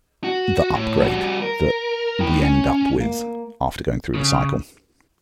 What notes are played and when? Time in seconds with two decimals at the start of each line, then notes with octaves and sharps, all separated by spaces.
0.24 F#4
0.74 A2
1.01 G3 F#4
1.42 A#4
2.20 E4 G5
2.41 C#4
3.00 A#3
4.15 C#3